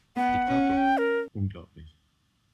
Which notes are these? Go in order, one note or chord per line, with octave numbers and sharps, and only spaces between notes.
B3 F#5
C#4
G5
A#4